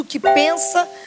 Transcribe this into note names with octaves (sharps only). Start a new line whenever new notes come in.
G4 C5 E5 G5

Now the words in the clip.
o que pensa